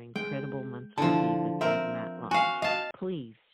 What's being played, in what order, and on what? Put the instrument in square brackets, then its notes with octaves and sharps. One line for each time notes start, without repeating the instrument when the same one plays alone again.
[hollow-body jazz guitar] G#3 [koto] G5
[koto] D3 F3 [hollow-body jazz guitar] E4 A5
[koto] C4 A#4 [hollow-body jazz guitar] E5
[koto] F#4 F5 [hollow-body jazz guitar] G#5
[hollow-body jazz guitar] D#5 [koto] F5 A5